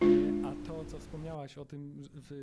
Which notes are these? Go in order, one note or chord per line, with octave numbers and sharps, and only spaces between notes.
G#3 D4 F4